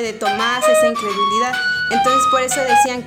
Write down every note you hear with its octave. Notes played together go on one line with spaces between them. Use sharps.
G5
C6
D#5
D6
C#6
F#6
G5
D#6
F#5
G#5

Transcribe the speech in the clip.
de Tomás, esa incredulidad. Entonces por eso decían